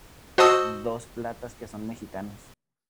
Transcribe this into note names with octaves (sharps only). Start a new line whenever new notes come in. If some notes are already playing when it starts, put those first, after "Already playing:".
F#4 C5 D#5 A5 D#6 E6